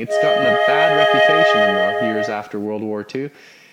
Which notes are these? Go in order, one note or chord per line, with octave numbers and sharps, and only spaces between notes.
G#4 D#5 F5